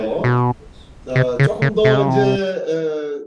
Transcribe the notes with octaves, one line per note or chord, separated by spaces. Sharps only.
B2
C3
C#3
C#3
C3
C#3
C3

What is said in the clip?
de Deus. 어, 조금 더 이제 에,